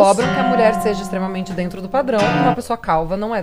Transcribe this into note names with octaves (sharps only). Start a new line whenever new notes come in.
F#3 G3 F4
D3 F3 B3 D#4 E4 A5